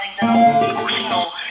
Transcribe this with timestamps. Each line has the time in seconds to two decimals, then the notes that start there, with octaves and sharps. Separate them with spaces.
0.22 A#3
0.34 F5
0.46 D3
0.61 G4
0.76 G4
0.92 B3
1.10 F5